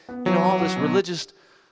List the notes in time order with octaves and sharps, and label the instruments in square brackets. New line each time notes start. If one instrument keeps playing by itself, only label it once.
[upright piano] B3
[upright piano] E3 [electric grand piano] F#3
[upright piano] E3
F#4
B2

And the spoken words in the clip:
you know, all this religious